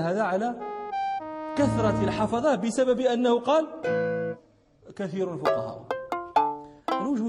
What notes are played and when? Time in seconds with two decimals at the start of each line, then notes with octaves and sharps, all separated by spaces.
0.60 G#4
0.92 G5
1.20 D#4
1.57 A1 D2 A2
3.83 A2 E3 E4 B4 F5
5.45 G4 C#5 E5
5.91 C5
6.12 F4
6.36 D3 G#5 A5
6.88 C4 E4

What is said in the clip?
هذا على كثرة الحفظة بسبب أنه قال كثير الفقهاء. الوجه